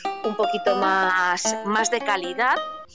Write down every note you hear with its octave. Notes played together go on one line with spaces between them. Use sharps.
G4
G#4
F5
B3
D#4
G#5
A3
F4
C#4
C4
D#5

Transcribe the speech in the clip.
un poquito más, más de calidad,